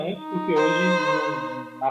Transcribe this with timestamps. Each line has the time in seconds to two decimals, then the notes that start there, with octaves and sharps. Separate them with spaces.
0.18 D#4
0.56 C5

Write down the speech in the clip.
antes, porque hoje, na